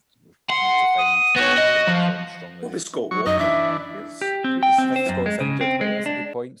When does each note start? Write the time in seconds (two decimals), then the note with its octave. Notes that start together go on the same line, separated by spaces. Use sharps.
0.50 F#5 C6
0.98 D#6
1.36 B3 F#4 C#5
1.58 D#5
1.88 F3
3.11 F#3 C#6
3.26 F#2 D#4 D#5
3.39 E3 D4 E5
4.21 G4
4.44 C4
4.63 G5
4.78 C4
4.96 C5
5.09 F#2
5.26 G#3
5.40 C#3
5.61 C4
5.81 G#3
6.06 D4